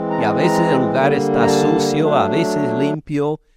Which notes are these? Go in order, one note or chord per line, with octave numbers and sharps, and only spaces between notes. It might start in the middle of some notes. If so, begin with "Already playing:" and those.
Already playing: E3 G#3 C4
A#5
A5
A#5
D3 G3 A#3
A#5
A5
F#3 A3 D4